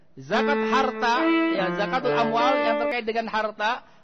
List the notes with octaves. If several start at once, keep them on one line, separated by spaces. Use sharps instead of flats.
A3
E4
F3
D3
D4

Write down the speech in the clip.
Zakat harta, ya zakatul amwal yang terkait dengan harta,